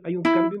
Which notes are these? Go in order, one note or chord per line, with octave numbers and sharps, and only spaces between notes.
E4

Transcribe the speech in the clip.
hay un cambio